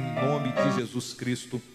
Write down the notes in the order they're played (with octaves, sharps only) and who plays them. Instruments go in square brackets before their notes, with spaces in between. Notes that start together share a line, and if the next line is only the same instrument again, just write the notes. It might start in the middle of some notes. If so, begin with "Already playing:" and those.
Already playing: [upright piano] D#3 D#5 F5
A#3 D5 E5
G3 C#5 D#5